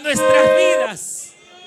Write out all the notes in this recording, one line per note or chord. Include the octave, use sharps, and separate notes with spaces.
D#4 C5